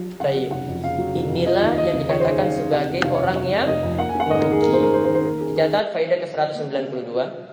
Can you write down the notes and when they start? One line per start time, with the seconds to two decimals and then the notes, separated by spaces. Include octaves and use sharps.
0.20 C#3 F#5
0.35 F#3
0.51 F1 F#5
0.67 F2
0.83 C#3 F5
0.98 F#3
1.15 F1
1.30 F2
1.46 F3 D#5
1.62 D#2
1.78 D#2 D#5
1.93 C#3
2.09 F3 C#5
2.20 C5
2.25 D#2
2.30 G#4
2.41 D#2 F5
2.56 C#3
2.72 C3 F#5
2.88 F1
3.04 F1 F5
3.15 C#5
3.20 F2
3.35 C3 C#5
3.51 F1
3.67 F1 D#5
3.83 F2
3.98 A#3 F#5
4.09 G#5
4.15 C#4
4.20 F#5
4.30 G#2 D#5
4.41 A#4
4.46 D#3
4.52 G#4
4.62 A#3 A#4
4.73 C5
4.78 C#4 A#4
4.93 G#2 C5
5.04 C5
5.09 D#3
5.14 C5
5.25 A#3 A#4
5.41 C#4 G#4
5.56 G#4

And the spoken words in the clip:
Taib. Inilah yang dikatakan sebagai orang yang merugi. Dicatat faedah ke-192.